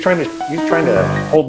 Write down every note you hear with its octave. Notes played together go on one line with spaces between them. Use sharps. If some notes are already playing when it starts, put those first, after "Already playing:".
E4
F#5
D#4
G4
F3
G1
A#6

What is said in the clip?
trying to he was trying to hold